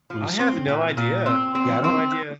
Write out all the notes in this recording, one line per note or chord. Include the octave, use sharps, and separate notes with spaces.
F3
C4
A#2
A#2
C4
C4
C4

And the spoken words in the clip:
Really I have no idea. Yeah, I have don't no idea.